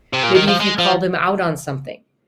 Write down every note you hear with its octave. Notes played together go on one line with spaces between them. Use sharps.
C3
A#2
D#3
F3
G#3
F3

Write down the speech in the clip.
maybe if you call them out on something,